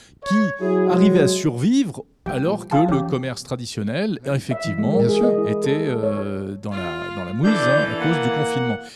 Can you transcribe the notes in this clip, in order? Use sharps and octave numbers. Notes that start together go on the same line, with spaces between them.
C#5
F#3 E4 G#4
C3 G#3
G3 G4 G5
A#2 F3
F4 G#4 A5
E3 C#4 G4
E5
E3
G#3
A#4
G#4
D#5
E4
A4
A4
C#5
F4
E3 D4 A4 D5 G6
A#3 F#5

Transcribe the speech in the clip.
qui arrivait à survivre alors que le commerce traditionnel, effectivement, Bien sûr. était euh, dans, la, dans la mouise hein, à cause du confinement.